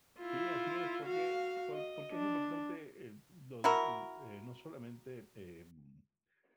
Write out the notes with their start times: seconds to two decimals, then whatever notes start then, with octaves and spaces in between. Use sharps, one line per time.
0.19 E4 F4
1.06 F#4 F5
1.73 D#5
2.13 D4
3.64 E4 F#4 A#4